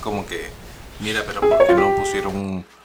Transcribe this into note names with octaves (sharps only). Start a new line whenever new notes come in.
G#4
E5
C#5
F4
G4